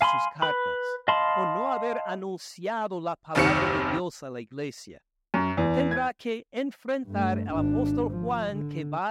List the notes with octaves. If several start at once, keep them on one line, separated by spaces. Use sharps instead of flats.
F5 G#5 B5 C6
B4 B5
D#5 F5 A5 B5 C6
F#1 D#2 C3 D#3 C#6 C#7
F#2
E2
G#6
G2 A3
G#1 D4
F3
D3